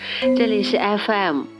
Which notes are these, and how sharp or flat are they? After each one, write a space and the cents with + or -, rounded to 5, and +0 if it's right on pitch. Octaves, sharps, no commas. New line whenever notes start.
B3 +30 C5 +0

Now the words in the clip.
这里是 FM